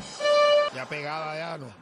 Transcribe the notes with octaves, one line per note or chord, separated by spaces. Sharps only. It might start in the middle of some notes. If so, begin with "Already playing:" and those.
D5